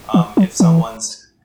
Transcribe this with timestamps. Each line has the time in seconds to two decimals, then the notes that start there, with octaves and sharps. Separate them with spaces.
0.14 E3
0.37 F#3
0.60 E3